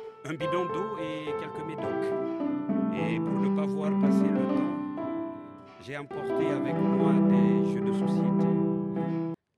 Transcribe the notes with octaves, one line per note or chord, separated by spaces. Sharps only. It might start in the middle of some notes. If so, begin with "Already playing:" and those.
Already playing: A4
C5
A4
C5
A4
A4
E4
G4
E4
D4
A3
E3
G3
G3
A3
D4
C4
D4
E4
G4
G4
E4
E4
D4
E3
G3
E3
G3
E3
G3
E3
G3
E3
G3
G3
E3
E3
G3
E3
E3